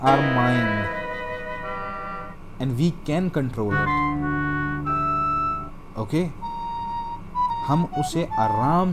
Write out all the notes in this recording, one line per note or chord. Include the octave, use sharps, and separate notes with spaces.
A#3 C4 D#4 E4 B4 D#5
G3
D2 F#4
C6 A6 B6
F#4
G4 E5 E6
A#5
B5
A#5
F#5
E4
A5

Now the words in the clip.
our mind, and we can control it. Okay? हम उसे आराम